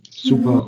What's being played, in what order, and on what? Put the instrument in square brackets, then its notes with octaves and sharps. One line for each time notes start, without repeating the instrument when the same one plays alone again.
[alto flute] C4
A#3
C4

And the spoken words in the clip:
Super.